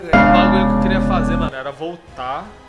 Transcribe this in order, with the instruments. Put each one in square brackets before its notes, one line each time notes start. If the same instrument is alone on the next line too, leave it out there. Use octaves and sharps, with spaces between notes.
[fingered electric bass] F1 G#3 B3 [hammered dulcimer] C#3 D4 [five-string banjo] F5